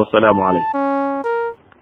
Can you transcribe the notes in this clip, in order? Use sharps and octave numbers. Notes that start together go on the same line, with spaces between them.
A5
C#4
A#4